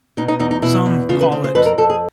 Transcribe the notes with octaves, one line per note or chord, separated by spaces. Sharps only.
B2 D#4
D#4
E2 D#4
D#4
B2 E4
E2
C#3 F4
B4
C#3 C5
C5
F2 B4
A#4
F2 A4
G#4